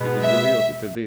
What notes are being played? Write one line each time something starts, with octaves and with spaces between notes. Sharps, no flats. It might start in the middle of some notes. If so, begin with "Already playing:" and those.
Already playing: B2 G#3 B3
E5